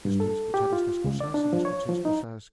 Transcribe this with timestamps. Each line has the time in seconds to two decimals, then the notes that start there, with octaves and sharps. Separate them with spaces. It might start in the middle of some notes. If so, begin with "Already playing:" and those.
0.05 G2
0.20 A4
0.54 G4
0.73 F4
1.04 C#2
1.20 D5
1.34 D4
1.53 F3
1.65 C#5
1.88 F3
2.05 D#4